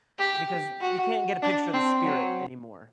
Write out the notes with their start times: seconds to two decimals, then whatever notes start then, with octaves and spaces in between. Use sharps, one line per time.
0.18 G4
0.81 F#4
1.42 D4
1.74 C4
2.04 F#3